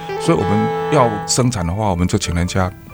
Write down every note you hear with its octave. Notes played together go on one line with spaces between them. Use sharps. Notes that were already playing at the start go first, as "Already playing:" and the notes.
Already playing: E3
G4
A4
E3 A4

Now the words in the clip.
所以我们要生产的话，我们就请人家